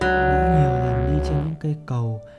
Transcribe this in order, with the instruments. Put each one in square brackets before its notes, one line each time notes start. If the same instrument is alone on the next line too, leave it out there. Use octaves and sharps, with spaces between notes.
[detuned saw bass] C#2 [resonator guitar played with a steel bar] F#3